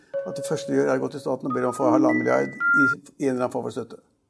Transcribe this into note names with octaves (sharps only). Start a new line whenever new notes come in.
C#5
D#6
D#4
B6
F6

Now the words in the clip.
at det første de gjør, er å gå til staten og ber om å få halvannen milliard i en eller annen form for støtte.